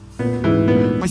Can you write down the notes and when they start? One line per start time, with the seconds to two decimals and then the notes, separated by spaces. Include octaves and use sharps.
0.19 A#2 B3
0.44 G#2 E3
0.67 A#2 B3
0.76 G#2
0.84 A#2